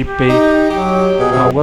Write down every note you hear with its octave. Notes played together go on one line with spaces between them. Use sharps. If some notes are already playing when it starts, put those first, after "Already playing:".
G4
D#4
F#3 G4
B2 G#4
C3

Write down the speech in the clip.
IP. Algo Hum.